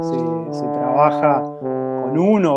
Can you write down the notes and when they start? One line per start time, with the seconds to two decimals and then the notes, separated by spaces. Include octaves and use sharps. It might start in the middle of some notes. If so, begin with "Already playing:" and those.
Already playing: E3
0.45 D3
1.62 C3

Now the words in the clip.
se trabaja con uno